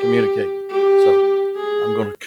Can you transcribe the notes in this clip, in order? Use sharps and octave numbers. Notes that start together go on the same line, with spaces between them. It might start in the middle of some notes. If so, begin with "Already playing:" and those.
Already playing: G4
G4
G#4